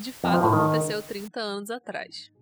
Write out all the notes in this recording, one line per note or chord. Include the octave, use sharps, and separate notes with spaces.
F2
F3
A2
D#3